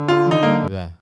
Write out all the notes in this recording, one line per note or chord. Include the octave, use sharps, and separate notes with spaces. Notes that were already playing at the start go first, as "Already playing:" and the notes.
Already playing: D3
F4
D#4
A#3